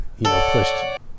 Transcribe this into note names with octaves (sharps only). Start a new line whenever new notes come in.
A4 C#5 D5 F#5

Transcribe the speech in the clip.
you know pushed